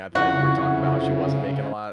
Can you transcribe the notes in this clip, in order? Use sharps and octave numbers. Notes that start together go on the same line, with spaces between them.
F2 C#3 E4 F#4